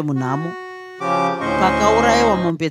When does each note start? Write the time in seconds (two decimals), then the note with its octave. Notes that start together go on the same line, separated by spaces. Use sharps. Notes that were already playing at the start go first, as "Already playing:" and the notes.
0.16 F#4
1.01 C#3 F3 C#4 G4 D6
1.41 D2 A2 C#4 C5 D#5 C#6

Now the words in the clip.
munhamo. Pakaurayiwa mombe